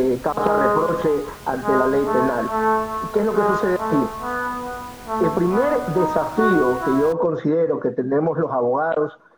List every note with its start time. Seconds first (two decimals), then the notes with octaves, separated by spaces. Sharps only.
0.33 G#3
1.63 G#3
2.06 A3
2.49 A3
3.35 G#3
3.79 A3
4.22 B3
5.08 A3
5.52 B3
5.95 D#4
6.38 F#4
6.81 E4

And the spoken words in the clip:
causa reproche ante la ley penal. ¿Qué es lo que sucede aquí? El primer desafío que yo considero que tenemos los abogados,